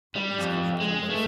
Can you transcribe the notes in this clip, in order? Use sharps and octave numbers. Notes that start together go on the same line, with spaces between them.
G3
F2
G#3
A3